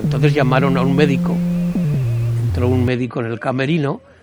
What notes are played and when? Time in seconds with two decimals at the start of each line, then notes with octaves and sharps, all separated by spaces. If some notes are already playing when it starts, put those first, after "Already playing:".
0.04 D3
0.60 F3
1.75 F3
1.85 D3
1.94 C3
2.04 A#2
2.50 F2
2.61 G2